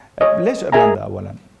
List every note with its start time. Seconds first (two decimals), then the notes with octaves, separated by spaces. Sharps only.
0.21 C#5 D#5
0.72 G#4 A#4 E5 G#5 A#5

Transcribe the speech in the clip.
ليش إيرلندا اولا؟